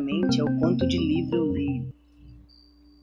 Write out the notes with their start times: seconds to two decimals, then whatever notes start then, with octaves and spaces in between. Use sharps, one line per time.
0.12 G3
0.23 C4
0.29 C3 A#3
0.46 C3 C4
0.63 C3 A#3
0.81 F2 C4
0.98 G3
1.16 C3
1.32 G3 A#4
1.50 F2
1.68 C3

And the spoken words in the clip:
mente é o quanto de livro eu leio.